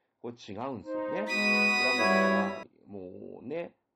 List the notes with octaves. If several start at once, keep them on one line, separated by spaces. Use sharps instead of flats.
D#4 C5
G#3 B3 F#4 D#6 B6
G3 E4 C#5